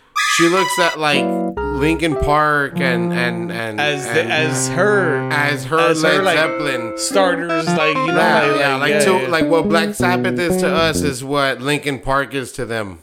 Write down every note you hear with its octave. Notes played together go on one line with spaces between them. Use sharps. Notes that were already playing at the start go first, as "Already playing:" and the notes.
D6 D#6 G#6 A6 B6 C7
B5
F#3 A#3 E4 B4 D5 F5
C2 G#4 A#5 F6
G4 E5
F3
F#4
C3
C3
D4 D5 D#5 D6 F#6 A#6
E4 C5 E6 C7 C#7
C#4 D4 B4
E4
F3
C#5
C4
F4
A3
D#4
G#3
D4
G#3
B2
F#3
G#1
F2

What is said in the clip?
she looks at like Linkin Park and and and as the, and, as her as her as her, Led like, Zeppelin. starters, like you know, yeah, like, yeah, like, like yeah, to yeah. like what Black Sabbath is to us is what Linkin Park is to them.